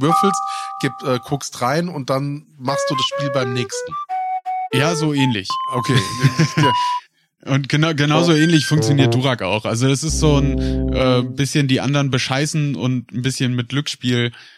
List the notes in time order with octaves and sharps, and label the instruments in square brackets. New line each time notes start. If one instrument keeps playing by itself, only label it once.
[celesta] G5 D6 D#6
[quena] C#5
C6
C#5
G4
B4
D6
F#5
F#5
A4
A5
[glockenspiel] C6
B5
[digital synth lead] C3
G6
G6
A2
A#2
[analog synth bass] B1 [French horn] C3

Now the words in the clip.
würfelst, gib, äh, guckst rein und dann machst du das Spiel beim nächsten. Ja, so ähnlich. Okay. Ja. Und genau, genauso ähnlich funktioniert Durak auch. Also es ist so ein äh, bisschen die anderen bescheißen und ein bisschen mit Glücksspiel